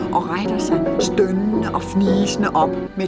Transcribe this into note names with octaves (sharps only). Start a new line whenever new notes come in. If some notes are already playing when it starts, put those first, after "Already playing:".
Already playing: A#2 F#3 D#4
A#2 F#3 C#4
D#4
E3 E4
C#4 C#5
A#2 F#3 B3 B4
F#2 E3
E2 C#3 F#3 B3 B4
A#2 F#3 C#4 C#5